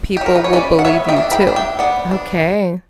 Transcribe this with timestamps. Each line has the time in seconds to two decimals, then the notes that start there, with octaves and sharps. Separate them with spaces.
0.17 G4
0.21 F#3 A#4
0.36 B4
0.44 C#5
0.53 C#4 B4 D5
0.79 F#5
0.85 B3 C#5 E5
1.09 E5 G5
1.16 D4
1.31 G5 B5
1.47 D4
1.56 E5 G5
1.79 B3 D5 F#5
2.11 D4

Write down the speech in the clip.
people will believe you too. Okay.